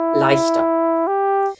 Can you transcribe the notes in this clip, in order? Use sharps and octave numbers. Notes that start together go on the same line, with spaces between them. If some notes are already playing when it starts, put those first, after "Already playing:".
Already playing: E4
G4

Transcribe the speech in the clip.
leichter.